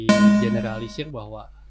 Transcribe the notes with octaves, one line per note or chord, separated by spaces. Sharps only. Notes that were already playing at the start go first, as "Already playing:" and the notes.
G#3